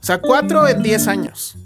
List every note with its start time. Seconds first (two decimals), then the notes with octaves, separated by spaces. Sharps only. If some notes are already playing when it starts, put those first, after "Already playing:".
0.24 D4 D5
0.42 G3
0.53 D#5
0.61 D#3 E5
0.80 A#3
0.98 D4